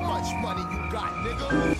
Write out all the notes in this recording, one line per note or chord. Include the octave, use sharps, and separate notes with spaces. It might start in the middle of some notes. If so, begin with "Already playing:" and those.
Already playing: F3 A3 D4 F4 F5 F#5
A#5
D#6
E6
E6
D#6
C#3 E3 G3 B3 D4 G6